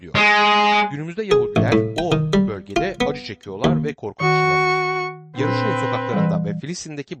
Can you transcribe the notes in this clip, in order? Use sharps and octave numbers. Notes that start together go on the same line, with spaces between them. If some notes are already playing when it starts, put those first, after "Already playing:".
G#3
G#4
A1
A2
G5
D#3
G3
F4
B3
D#2
D#3 F#4 C#6
A#2 C4 D4 B4
E3 G3